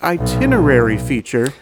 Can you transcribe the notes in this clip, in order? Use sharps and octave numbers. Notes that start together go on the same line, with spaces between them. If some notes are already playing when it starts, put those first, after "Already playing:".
B1 A#2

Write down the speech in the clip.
itinerary feature